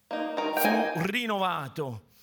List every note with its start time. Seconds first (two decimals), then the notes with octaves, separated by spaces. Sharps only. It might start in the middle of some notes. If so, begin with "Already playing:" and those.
0.11 A#3 D#4
0.37 D#3 A#4
0.57 G5
0.64 A#3 D#4 G#5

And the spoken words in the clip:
Fu rinnovato.